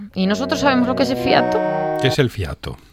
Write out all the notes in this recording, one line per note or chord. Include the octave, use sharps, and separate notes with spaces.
F#2
B2
B2
F4
F#3 D#4 F#4
D#3
D#3